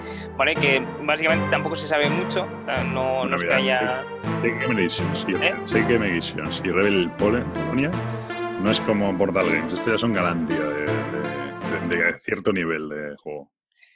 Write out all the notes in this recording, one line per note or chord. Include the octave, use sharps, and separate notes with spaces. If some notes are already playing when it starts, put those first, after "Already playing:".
Already playing: E2 E3 G3 A4
F2 D3 F3 A3 A#4
G2 D3 G3 C5
G2 D3 F3 A3 A#4
F2 C3 F3 A3
G2 D3 G3 C5
A#4
A2 E3 A3
A4
G2 F3 A3
G4
E2 C3 E3 G3 F4
F2 C3 E3
D4
E2 C3 F3 A3
E4
A#2 A3
F4
F2 E3 A3 E4
A2 F3 A3 D4
E4
G2 F3 A3
D4
A2 F3 A3 E4
F4
G2 F3 A3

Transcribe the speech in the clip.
¿vale? Que básicamente tampoco se sabe mucho, no, no es que haya... Game Editions y, ¿Eh? Game Editions y Rebel Polonia no es como Portal Games, esto ya son garantía de cierto nivel de juego